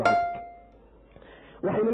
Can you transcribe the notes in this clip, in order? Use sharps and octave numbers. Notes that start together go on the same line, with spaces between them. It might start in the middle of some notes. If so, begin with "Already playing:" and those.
F5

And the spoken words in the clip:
macna waxayna